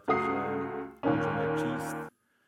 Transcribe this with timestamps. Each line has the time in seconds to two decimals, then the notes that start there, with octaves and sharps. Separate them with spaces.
0.08 C#2 A3 F#4 D#6 C7
1.03 D#2 A#2 D#3 A#3 C#4